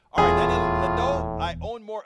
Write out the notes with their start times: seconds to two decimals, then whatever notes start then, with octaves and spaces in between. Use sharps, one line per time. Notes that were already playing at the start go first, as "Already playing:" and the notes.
0.18 D#1 E2 A2 F4 G#4